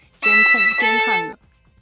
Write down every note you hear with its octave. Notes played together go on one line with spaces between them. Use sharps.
E6 B6
A4